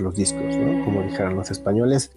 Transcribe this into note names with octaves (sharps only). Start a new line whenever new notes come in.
E3 C#4